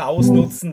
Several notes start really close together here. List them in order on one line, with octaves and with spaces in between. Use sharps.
B2 B3 G3